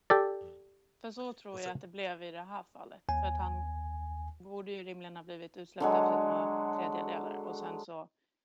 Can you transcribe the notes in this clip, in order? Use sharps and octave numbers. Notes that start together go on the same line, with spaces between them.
G4 A4 D5
D#2 G#5
D3 F#3 G#3